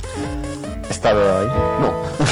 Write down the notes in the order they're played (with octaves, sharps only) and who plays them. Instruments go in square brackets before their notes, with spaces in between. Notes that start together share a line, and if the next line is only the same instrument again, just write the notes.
[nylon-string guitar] C#3 D4
A3
[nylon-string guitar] D#2 [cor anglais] D#5
[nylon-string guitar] E3 A3 E4 [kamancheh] A4 B4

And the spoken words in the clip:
està bé, oi? No.